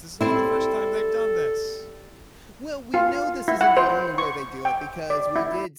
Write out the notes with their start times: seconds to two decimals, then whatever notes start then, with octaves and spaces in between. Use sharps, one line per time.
0.21 G3 C4 E4 A4
2.94 F4
3.48 E4
3.61 F#5
3.77 C5
4.18 C#6
4.65 G5
5.10 D5
5.36 E4